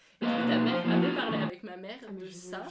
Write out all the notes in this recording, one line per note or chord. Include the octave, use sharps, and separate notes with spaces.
G#3 A#3 B4 D#5 F5
B2 A#3 D#4 B4
F4 C5
F3 A#3 B3 E4 F#4
F4 G#4
A2 D#3 A3